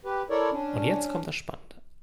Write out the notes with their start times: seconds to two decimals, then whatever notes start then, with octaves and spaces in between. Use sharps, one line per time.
0.05 G4 B4
0.30 E4 A4 A#4 C#5 D5
0.52 C#4 D4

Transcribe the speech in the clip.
Und jetzt kommt das Spannende.